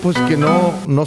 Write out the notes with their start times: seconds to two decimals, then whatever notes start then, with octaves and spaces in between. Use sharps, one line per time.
0.15 B2 B3
0.41 C4
0.47 G3 B3